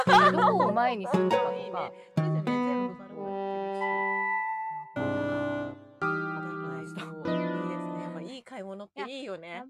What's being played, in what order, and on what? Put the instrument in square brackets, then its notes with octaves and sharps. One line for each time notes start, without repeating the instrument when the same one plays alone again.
[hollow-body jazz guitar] B1 F#3
F#3 G#3
B4 C#5 F#5 A#5
D#3
B3
[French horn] G3
[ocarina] A5 [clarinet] B5
[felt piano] C2 G#2 [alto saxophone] D4
[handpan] E3 G3 D#4 [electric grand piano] G4 D6 D#6 [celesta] F6
[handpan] F3 B3 E4 [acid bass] D4 [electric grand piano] B4 D#5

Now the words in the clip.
どこを前にするかとでもいいねか。そうですよね。全部柄入ってるし。やばいいやー、お互い。こう、いいですね。やっぱいい買い物っていいよやねっ。